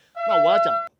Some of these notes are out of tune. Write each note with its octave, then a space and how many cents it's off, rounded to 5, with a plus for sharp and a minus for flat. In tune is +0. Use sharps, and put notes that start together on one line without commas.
E5 +40